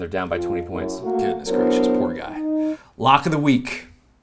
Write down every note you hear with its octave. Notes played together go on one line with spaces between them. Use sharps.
F2 F4
F#2 E4
A3 A#3 F#4
F#3 B3 D4 E4 A#4 C5
D#4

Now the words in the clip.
they're down by 20 points. Goodness gracious, poor guy. Lock of the week.